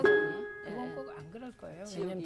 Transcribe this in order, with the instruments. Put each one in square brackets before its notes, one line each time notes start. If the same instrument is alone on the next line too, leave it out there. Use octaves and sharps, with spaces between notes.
[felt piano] G#4 G#6